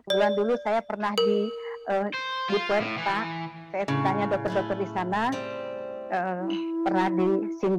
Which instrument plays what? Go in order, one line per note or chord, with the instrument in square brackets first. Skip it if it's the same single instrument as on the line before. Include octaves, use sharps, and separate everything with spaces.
[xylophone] D5
A#4
[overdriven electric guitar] C5
F4
A2
E3
[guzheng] A2 [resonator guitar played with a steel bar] C#3
[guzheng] A3 E4 B4
G3 C4
[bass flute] E4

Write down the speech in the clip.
Kebetulan dulu saya pernah di uh, di Perth, Pak. Saya tanya dokter-dokter di sana, uh, pernah di St.